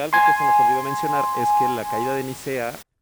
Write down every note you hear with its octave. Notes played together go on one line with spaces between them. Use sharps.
G#5 C6